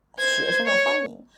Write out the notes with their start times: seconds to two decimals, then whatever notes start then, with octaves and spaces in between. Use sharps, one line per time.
0.19 C5 G#6
0.66 C#5